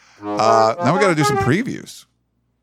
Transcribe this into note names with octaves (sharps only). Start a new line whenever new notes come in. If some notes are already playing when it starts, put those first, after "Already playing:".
G#2
G#3
F3
C#4
G#4
G4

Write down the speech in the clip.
Uh, now we got to do some previews.